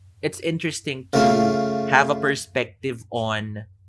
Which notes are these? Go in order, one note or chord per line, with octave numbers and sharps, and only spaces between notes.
C#3 A3 F4